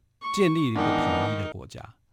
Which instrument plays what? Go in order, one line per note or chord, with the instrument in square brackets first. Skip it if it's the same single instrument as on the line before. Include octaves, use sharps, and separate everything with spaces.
[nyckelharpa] C#6
[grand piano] G#2 D#3 [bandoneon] E3 B3 D4 [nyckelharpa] D#4 A#4